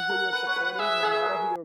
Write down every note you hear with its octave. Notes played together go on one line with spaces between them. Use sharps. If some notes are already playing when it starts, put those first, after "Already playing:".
Already playing: F#5
A#4
B4
C#5
B4
F#5
G#4 E5
G#4 F#5
E5
A#4